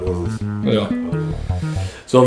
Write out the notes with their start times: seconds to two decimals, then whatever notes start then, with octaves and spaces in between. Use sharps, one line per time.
0.07 F2
0.25 A2
0.41 G#2
0.63 G#3
0.90 B3
1.12 D#3
1.30 D1
1.49 F2
1.62 D#3
1.76 F#2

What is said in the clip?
los ist. Ja. So,